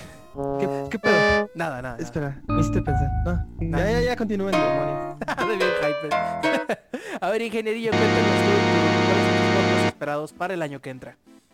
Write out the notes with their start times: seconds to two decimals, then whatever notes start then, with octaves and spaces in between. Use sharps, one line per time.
0.36 C#3
1.05 G#3 D5
2.48 G1 A2 D4 D#6
2.87 G#1 D#2 F#5
3.59 G1 E3
4.52 C#4 D#4 F4 D#5
5.41 F4
5.60 G#4 B4 C5 D5
5.83 D5
6.11 E2 G#3 F5
6.43 D#4 B4 C#5 E5
7.92 G#2 F3 A#3 D#4 F#4